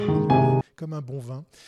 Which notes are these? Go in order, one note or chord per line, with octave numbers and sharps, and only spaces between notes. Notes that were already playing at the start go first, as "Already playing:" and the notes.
Already playing: G#3
D#3
C3 G#5